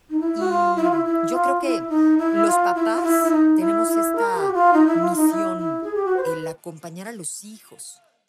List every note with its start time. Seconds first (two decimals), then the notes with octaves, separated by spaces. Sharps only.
0.10 D#4
0.20 E4
0.40 F#4
0.49 F4
0.76 E4
0.84 F4
0.91 E4
1.05 E4
1.33 F4
1.62 E4
1.89 D#4
2.19 E4
2.47 F4
2.75 E4
2.96 F4
3.03 E4
3.24 E4
3.32 D#4
3.60 E4
3.88 E4
4.16 A#4
4.35 G4
4.48 F#4
4.54 F4
4.73 D#4
4.87 E4
5.02 F4
5.11 E4
5.16 D#4
5.30 E4
5.58 E4
5.84 G#4
5.95 G4
6.05 F#4
6.17 C5
6.23 B4